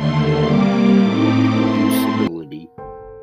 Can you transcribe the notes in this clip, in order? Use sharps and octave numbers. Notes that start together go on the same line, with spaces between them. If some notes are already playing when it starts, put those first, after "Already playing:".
Already playing: D#2 D3 A3 C6
C3 G3 A#3 D6
A2 A3 C4 D#4
A2 A3 C4 C6